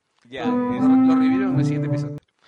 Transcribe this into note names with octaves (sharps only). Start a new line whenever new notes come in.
B3
C4
D3